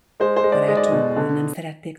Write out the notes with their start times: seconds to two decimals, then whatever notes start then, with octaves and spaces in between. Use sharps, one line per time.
0.20 G#3 C5
0.36 C5
0.44 G#3
0.52 D5
0.68 G#3 D#5
0.77 D5
0.86 D#5
0.92 B2
1.16 D3